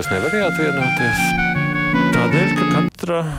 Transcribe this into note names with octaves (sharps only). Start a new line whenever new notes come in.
D3 F5
F3 A#3 C#4
D3 G5
G#5
F3 A#3 C#4 G5
F#5
D3 C#5
C#5
F3 A#3 C#4 B4
A#4
D3 A4
G#4
F3 A#3 C#4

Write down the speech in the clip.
jūs nevarējāt vienoties? Tādēļ, ka katra,